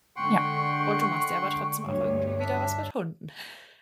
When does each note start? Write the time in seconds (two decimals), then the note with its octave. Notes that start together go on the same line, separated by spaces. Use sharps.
0.16 D3 G#3 F#5 G5 C6 C#6
1.86 D2 G2 C#5
2.39 D4 E5